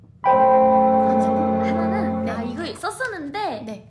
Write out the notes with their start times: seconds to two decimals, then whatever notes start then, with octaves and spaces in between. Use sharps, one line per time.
0.24 F#2 A3 C5 G5 B5